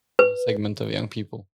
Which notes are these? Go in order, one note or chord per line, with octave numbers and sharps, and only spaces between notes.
B4